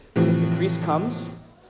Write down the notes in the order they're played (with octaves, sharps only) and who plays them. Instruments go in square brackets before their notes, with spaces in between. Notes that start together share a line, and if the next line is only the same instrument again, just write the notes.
[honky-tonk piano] A2 C3 E3 F3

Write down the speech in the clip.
If the priest comes